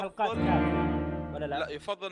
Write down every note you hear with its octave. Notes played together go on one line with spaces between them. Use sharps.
D#2 D3 F3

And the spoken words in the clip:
حلقات كافية ولا لا, لا يفضل